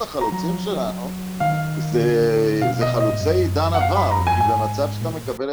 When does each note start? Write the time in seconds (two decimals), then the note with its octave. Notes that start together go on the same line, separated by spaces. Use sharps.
0.21 A#5
0.32 F#3
0.44 F3
0.55 F#3
1.40 D#3 F5
2.01 D3
2.61 B2 F5
2.81 D#5
3.00 A#2 D#5
3.12 G#2
3.20 F#2
3.74 F#5
3.81 F5
3.97 B5
4.11 A#5
4.19 F2
4.27 G#5
4.30 F#2
4.40 G#2 G#5
5.01 A#2